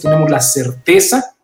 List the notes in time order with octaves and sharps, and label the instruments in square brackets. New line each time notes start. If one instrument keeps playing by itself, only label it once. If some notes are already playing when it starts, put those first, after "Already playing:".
[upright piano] D#5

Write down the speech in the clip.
tenemos la certeza